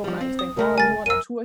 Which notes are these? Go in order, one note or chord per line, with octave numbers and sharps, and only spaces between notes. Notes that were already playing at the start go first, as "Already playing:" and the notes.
F3 G3
C4
D#6
C#2 A3 A#4 A#5
G#5 A6
F#2 A#4 E6 D#7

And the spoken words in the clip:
wo man eigentlich denkt, wow, nur Natur